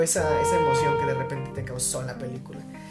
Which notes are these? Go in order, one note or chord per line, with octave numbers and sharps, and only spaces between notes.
A#4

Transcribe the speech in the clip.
Esa, esa emoción que de repente te causó la película.